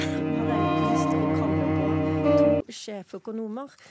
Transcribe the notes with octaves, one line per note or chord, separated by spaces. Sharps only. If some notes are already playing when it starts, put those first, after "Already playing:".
Already playing: F#2 D#3
F4
D4